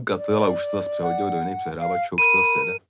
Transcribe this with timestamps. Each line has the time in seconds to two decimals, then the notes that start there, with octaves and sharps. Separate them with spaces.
0.18 D5
1.03 F#5
1.80 F5
2.18 A#4 B5 D#7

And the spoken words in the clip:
katil a už to zase přehodil do jiných přehrávačů, už to zase jede.